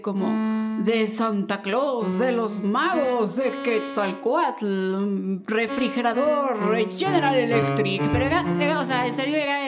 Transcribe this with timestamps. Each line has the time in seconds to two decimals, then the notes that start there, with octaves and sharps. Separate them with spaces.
0.18 A3
2.01 F#3
2.48 G#3
2.93 B3
3.40 C#4
5.68 C#4
6.14 B3
6.60 F#3
7.06 D3
7.52 C#3
7.98 D3
8.44 F3
8.90 D3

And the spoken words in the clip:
como de Santa Claus, de los magos, de Quetzalcoatl, refrigerador, General Electric. Pero era, o sea, en serio era